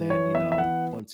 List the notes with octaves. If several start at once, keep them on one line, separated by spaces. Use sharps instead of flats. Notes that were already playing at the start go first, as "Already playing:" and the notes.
Already playing: E3
C#5
B3 E5
E5
F#5